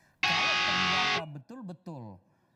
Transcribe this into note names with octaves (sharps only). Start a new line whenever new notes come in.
F#4 G#4